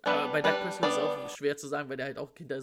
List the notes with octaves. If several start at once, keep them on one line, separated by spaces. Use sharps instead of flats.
G3 B3 D4 B4
G3 D4 B4
G3 B3 D4 D5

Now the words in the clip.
Aber bei Doug Prescott ist es auch schwer zu sagen, weil der halt auch hinter